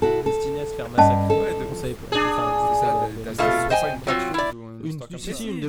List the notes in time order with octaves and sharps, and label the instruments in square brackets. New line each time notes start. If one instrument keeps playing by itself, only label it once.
[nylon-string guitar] E4 F#4 A4
A4
[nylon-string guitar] G2 [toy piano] C#4 D#5 A5
[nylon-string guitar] A4
[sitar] D4 G#4
[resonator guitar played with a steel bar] B2 A3 F4 A4
C5 D#5 G5 G#5
F#3 C4 F4
E4 D5